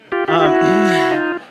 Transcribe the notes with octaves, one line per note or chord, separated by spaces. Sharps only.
F4 G4
F4 G4
G4
E4 F#4
D#4 F4